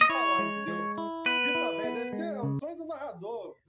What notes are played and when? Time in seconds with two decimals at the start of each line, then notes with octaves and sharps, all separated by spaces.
0.01 D#5
0.09 E4 C#5
0.39 G#3
0.68 G#3
0.98 E4
1.26 B3 B4
1.55 E4
1.84 B3
2.13 G#3
2.43 C#3